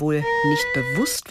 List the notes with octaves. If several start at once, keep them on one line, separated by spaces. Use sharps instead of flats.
A#4
B4